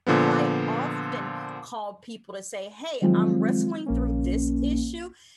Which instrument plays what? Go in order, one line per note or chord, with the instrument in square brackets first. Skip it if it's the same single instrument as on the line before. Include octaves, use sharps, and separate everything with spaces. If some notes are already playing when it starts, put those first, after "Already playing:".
[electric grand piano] A#2 D3 F3 B3
[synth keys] D#3 F3 F#3 G#3 C4 F4
A#1 A#3 C#4